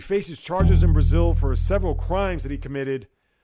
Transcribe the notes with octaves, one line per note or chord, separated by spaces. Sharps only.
E1 E2